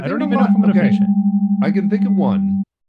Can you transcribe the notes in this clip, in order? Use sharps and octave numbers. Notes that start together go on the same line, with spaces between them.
G3
G#3
G3
G3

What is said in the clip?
don't even lot, know if I'm gonna okay. finish it. I can think of one.